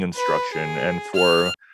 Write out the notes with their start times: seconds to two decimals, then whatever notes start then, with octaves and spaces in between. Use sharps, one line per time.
0.14 B4
0.53 G#4
1.14 F6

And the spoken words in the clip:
instruction and for